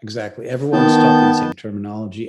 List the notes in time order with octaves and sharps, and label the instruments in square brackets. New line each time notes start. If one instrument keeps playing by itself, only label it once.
[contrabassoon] D#3 [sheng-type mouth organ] B3 A5 G6